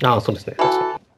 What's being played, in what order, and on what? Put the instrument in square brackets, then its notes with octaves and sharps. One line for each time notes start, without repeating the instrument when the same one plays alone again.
[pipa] E3 A4 [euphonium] F#4